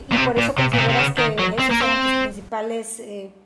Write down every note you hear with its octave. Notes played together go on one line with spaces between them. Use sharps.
A#2
C3
A#2
C3
A#2
C3
C3
C#3
D#3
F#3
C4
A#3
C4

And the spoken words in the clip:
Y por eso consideras que esos eran tus principales, eh,